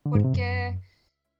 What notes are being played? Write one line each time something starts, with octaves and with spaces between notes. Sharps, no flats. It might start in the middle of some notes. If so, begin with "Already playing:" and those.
D3
G#2
C3
F#2